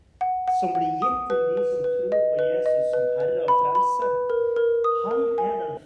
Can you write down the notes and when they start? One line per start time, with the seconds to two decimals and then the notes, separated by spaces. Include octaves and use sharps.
0.21 F#5
0.48 F#5
0.75 F#5
1.02 D#6
1.30 B4
1.57 B4
1.84 B4
2.12 D#5
2.39 B4
2.66 D#5
2.93 B4
3.20 B4
3.48 B5
3.75 B5
4.02 B4
4.30 A#4
4.56 A#4
4.84 D#6
5.11 A#4
5.38 G#5